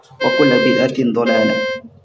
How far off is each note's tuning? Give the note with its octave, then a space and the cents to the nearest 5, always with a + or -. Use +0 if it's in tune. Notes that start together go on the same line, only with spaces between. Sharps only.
C5 +0
C5 +0